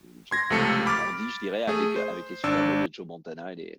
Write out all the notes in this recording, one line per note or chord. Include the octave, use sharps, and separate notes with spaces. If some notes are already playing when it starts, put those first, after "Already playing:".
C6 G#6 A#6
C#2 C3 F3 A3 A4 C#7
B5 D6 F6 A6
A3 G#4
C5
G#1 D4 E6